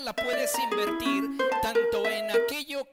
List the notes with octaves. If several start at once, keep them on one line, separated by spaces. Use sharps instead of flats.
E5
D5
A#5
G#4
E4
C#4
C5
A5
A#4
E5
A#4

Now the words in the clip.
la puedes invertir tanto en aquello